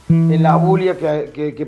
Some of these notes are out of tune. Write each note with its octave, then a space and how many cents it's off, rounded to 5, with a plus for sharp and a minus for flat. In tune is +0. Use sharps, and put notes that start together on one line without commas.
E3 -5